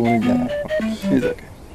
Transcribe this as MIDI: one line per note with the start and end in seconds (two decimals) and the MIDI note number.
0.05 0.16 77
0.21 0.47 59
0.48 0.61 74
0.68 0.78 75
0.81 0.94 57
1.01 1.14 55
1.21 1.28 71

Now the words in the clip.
Und ich, ja, ja, Nee, ist okay.